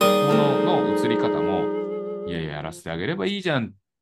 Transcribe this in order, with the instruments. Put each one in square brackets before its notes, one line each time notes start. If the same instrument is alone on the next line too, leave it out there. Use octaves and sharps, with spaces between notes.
[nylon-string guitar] D#2 A#4 [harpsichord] G3 C6 D#6 [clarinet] D#4 [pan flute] G#4
[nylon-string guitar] F3 A3 C4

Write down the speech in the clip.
ものの映り方も、いやいや、やらせてあげればいいじゃん、